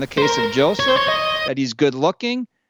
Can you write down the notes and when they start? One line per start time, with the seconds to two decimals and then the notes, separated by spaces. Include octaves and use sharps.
0.18 C5
0.22 A#4
0.80 C#5
0.88 C5
0.96 C#5
1.08 D#5